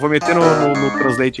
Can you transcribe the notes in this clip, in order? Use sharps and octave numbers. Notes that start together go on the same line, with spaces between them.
F3 D#4 F5 G#5
B2 D#3 E3 D#4 A#4 D5 E6
F5
G#2 C#6 C7
D4 D6 A6 A#6